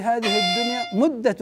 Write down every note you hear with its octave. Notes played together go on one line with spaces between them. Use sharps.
F5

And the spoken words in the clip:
هذه الدنيا مدة